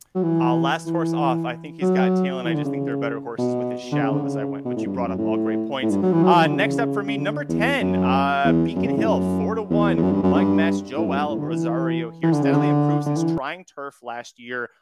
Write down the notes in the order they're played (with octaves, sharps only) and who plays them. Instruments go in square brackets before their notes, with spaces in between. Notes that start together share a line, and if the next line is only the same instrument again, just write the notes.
[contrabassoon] F#3
E3
E3
F#3
E3
D3
C#3
B2
D3
C#3
D3
C#3
B2
A2
G2
F#2
F#2
A2
A2
G2
F#3
E3
F#3
E3
D3
C#3
C#3
D3
E2
F#2
E2
F#2
C#3
A2
F#2
E2
E2
F#2
G2
F#2
G2
A2
F#2
G2
A2
D3
E3
E3
D3
C#3
D3
D3
E3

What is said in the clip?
Uh, last horse off. I think he's got tail, and I just think there are better horses with his shallow as I went. But you brought up all great points. Uh, next up for me, number 10, uh, Beacon Hill, 4 to 1. Mike Match, Joel Rosario here. Steadily improved since trying turf last year.